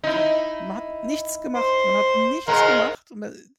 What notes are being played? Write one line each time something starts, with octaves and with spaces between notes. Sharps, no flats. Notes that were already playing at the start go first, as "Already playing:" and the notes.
D#4 E4
C5
G#2 B2 G#3 A#4 F5